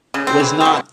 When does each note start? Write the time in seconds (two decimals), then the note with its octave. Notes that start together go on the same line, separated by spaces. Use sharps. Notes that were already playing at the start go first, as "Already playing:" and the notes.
0.14 C#3
0.27 C4
0.40 E3
0.60 C4
0.65 B2